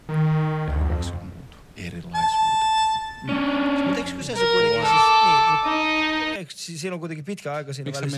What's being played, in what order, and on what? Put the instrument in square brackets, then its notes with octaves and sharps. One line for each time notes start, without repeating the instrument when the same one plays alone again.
[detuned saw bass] D#3
D2
F2
[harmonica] A5
[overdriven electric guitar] C#4 D4
[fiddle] A#4
A4 D6
D#4